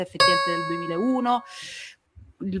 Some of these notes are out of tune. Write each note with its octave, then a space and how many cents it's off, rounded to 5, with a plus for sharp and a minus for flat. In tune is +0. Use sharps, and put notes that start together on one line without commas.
C#5 -5